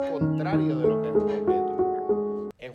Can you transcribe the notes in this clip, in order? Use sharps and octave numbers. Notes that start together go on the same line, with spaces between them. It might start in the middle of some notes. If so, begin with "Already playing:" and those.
Already playing: C#4
D#3
D#3
A3
G#3
F#4
F#4
G#3